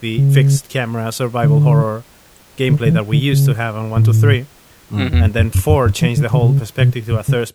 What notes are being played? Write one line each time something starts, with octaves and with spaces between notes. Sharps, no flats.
C#3
D3
D3
D3
E3
D3
C#3
A2
E2
F#2
F#2
F#2
F#2
G2
E3
D3
D3
B2
C#3
B2
A2
C#3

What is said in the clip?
the fixed camera survival horror gameplay that we used to have on one to 3 mm-hmm. and then Four changed the whole perspective to a third